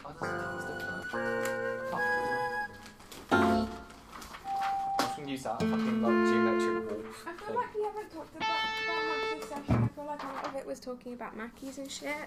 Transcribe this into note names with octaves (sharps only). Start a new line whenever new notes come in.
G1 F3 F#6
A#2 A#4 C5
B4 G#5 G#6
F#2 A3 C4 F4 F#4 A4 F5 E6
G5
A3
F4
A4
D2 A#2 G#3